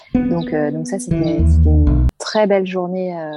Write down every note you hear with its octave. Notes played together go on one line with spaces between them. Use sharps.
B3
E3
D#2
B1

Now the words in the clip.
Donc, donc ça, c'était c'était une très belle journée